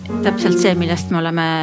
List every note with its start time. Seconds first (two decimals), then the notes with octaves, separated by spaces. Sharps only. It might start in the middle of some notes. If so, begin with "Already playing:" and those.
Already playing: F#2
0.09 G#3 A#3 G#4
0.24 G3 G4
0.40 F3 F#3 F4
0.72 F#2